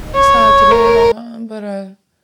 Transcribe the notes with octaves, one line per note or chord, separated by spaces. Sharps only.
C#5
A#4